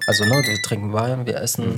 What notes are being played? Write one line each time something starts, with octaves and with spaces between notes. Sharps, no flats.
A6
A#6
A6
C7
B6